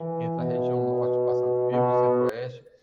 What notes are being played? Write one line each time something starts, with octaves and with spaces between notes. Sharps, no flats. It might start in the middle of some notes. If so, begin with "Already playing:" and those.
Already playing: E3
B2
B2